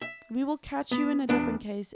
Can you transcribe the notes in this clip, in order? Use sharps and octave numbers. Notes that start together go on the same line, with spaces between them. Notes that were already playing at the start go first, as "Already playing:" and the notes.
E5
B3
E2 B3 D4